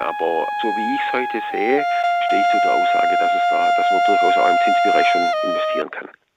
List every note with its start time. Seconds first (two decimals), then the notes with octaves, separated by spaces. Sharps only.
0.01 G#5
1.53 G5
1.78 F5
2.03 F5
2.29 F5
5.33 D#5